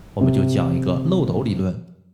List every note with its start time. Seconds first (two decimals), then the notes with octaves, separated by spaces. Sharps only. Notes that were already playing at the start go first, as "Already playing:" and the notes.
0.21 C3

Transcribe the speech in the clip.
我们就讲一个漏斗理论。